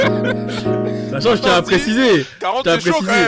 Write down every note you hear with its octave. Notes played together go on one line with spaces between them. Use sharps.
A#2 G#3 D#4 F#4
A#2 G#3 D#4 F#4